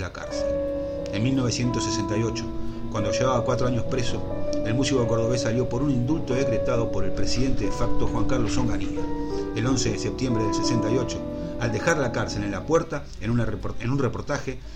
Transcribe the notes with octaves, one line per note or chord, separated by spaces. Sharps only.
D5
G2 C#5
E3
G2
E3
G2
E3
A#2 E4
A#2
A#2
A#2
A#2
A#2
E3 C#5
F#2
F#2
C#3
E3
F#2
G2 D5
D3 D5
G2
D3 C#5
G2
D3
F#2
D3
F#2
D3 C#5
F#2
D3
G2
D3
G2
D3 B4
G2
D3
G2
E3
G2
E3 A#4
G2
G4
E3
G2 F#4
E3
G2
E3 E4
G2
D4
E3
E2 D4
B2
E2
B2 C#4
E2
B2
G2
D3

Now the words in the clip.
la cárcel. En 1968, cuando llevaba cuatro años preso, el músico cordobés salió por un indulto decretado por el presidente de facto Juan Carlos Onganía. El 11 de septiembre del 68, al dejar la cárcel en la puerta, en, en un reportaje,